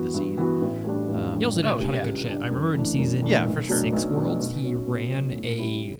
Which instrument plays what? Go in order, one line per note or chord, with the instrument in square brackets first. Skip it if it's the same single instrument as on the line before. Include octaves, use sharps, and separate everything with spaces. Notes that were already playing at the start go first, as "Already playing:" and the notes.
Already playing: [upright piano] G2 E3 B3 F#4
G2
E3 B3 F#4
A1
A2 G3 D4
A1
A2 G3 D4
C#2
C#3 G3 D4 G4
C#2
C#3 G3 D4 G4
F#2
E3 A3 D4
F#2
E3 A3 D4
B1
B2 F#3 A3 D4
B1
B2 F#3 A3 D4
B2
F#3 C#4 F#4
B2
F#3 C#4 F#4
A2
G3 C#4 E4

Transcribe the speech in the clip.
the scene. Um, he also did Oh, a ton yeah. of good shit. I remember in season Yeah, for sure. six worlds, he ran a